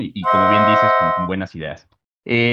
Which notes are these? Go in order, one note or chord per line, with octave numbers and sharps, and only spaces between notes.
C5 D#5 E5 F#5 C6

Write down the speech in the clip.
Y, como bien dices, con, buenas ideas.